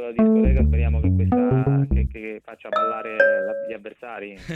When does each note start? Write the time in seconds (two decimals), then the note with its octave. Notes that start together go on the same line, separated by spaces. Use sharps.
0.19 A3
0.45 B1
0.59 D2
1.04 F#2
1.32 B3
1.51 C3
1.67 C#3
1.91 C2
2.73 D#5 E6
3.20 C#5